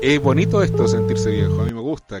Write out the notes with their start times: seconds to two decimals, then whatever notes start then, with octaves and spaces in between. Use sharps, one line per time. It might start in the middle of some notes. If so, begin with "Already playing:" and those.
Already playing: A4
0.23 A2 E3
0.74 G#4
0.79 G#2 F#3 A4
1.36 F#2 D3 F#3